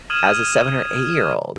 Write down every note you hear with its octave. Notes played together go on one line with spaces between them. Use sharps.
D#6 F6 G#6 D#7 E7 F#7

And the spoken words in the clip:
as a seven or eight year old.